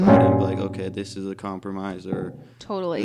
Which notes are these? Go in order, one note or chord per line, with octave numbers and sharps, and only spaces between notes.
G2 A#2 F#3 G3 C#4 F4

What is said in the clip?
about it and be like, okay, this is a compromise or Totally.